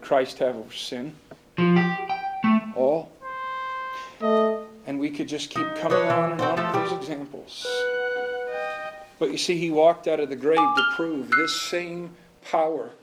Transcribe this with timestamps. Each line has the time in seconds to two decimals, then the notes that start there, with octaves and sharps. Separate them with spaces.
1.58 F3
1.76 G4
2.10 G5
2.44 A3
3.23 C5
4.22 A3 D#5
5.55 D#4
5.90 D4 D#4 B4 C#5
6.10 E3
6.39 C4 F#4 C5
6.57 F3 A3 A4
6.74 G3 G4
7.65 B4 F#5 F#6
8.49 D#5 G5
10.57 G#5 D6
10.77 F6 F7 G7
11.32 E6 F#6 C7